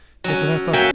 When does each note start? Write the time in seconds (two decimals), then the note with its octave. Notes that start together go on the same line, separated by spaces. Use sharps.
0.24 F#3 C#4
0.73 A#3 F#4 C#5 E5 G5 G#5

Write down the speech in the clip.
hitt og þetta.